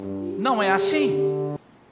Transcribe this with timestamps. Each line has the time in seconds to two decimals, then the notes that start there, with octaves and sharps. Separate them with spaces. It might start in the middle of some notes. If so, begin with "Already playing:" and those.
Already playing: G2
0.20 F4
0.31 G4
0.68 C#3
1.06 D3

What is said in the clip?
não é assim.